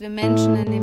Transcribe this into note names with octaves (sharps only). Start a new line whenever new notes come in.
A2 E4
A2